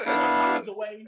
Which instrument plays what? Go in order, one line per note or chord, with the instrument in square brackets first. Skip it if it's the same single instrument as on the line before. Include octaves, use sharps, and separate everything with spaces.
[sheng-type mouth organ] B3 D4 E4 F5